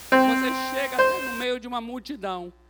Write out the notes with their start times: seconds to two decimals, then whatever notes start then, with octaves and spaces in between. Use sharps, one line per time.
0.12 C4
0.99 C5